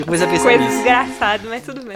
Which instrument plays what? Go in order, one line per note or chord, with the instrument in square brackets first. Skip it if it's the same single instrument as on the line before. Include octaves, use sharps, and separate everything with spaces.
[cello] C4 F4 [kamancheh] G#4 A#5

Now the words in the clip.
Eu comecei a pensar Coisa nisso. desgraçada, mas tudo bem.